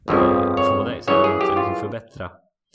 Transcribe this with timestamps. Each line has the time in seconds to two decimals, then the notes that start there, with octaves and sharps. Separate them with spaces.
0.08 G1 F2 C#3 F3
0.57 C#5
1.07 F#2 C#3 E3 C#5
1.24 G#4
1.41 G4
1.57 F4